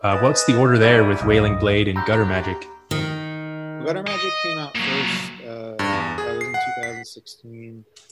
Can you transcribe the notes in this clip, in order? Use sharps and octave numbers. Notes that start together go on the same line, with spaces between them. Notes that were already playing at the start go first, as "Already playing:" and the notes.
B4 D#5 E5 G#5 A5
G#2 G3 E4 D5 D#6
C2 F#2 D#5 F5
D#2 D4 F#4 G4 A#5 B5 E6 G6
D#3
D#5
A#2 F#3
G2
E2
G#4
C7
F#5
B6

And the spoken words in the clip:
Uh, what's the order there with Wailing Blade and Gutter Magic? Gutter Magic came out first, uh, that was in 2016.